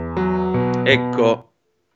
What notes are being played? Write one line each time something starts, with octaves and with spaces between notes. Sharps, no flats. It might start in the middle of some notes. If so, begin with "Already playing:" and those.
Already playing: E2
F#3
B2
B2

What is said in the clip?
Ecco,